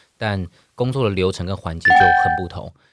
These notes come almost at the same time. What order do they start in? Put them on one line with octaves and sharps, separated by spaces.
A6 F#5 G5 G6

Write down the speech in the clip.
但工作的流程跟环节就很不同。